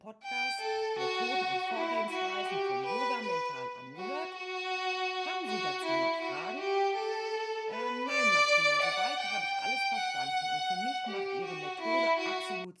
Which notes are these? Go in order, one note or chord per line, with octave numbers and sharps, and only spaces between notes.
G5
A4
F#4
E4
F#4
G4
B4
B4
F#4
F#4
F#4
E4
F#4
G4
A4
B4
D5
F#5
G5
G5
F#5
G4
F#4
E4
F#4